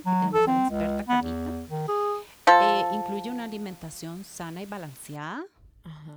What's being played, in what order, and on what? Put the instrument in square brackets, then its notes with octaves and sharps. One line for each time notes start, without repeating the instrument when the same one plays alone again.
[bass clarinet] F#3
A4
C4
C#2
B3
E2
D#3
G#4
[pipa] F3 A4